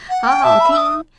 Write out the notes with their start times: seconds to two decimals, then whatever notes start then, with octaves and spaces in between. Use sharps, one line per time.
0.10 F#5
0.27 G5
0.43 E5 A5
0.60 B5
0.71 E6
0.77 D#6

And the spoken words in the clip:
好好听，